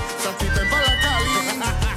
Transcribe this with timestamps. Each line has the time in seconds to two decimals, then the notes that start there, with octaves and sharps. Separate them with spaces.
0.49 G6
0.62 B6
0.81 F#7
0.98 A#6
1.14 C6
1.26 D6